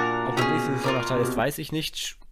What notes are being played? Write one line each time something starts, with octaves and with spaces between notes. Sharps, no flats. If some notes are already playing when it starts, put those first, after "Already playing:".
Already playing: A#2 D4 F#4 A#4
B2 C#4 E4 G#4
F4 A#4 D5
C3
B2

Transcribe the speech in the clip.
Ob er nächste Saison noch da ist, weiß ich nicht.